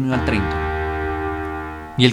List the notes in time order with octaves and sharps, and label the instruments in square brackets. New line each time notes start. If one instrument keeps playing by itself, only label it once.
[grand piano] D#2 [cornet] G4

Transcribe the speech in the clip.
mío al 30. ¿Y el